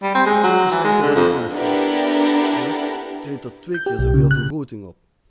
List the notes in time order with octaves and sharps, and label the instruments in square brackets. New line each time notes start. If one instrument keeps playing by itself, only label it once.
[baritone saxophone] G3
C4
G#3
F#3
E3
G#3
D3
F2
[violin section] B3 D4 E4 G4 A4 A#4
[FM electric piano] G6
G4
B1
C#3
F#6